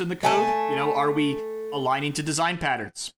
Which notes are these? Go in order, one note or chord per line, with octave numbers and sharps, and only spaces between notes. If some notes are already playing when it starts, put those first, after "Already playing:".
A3 G#5 A5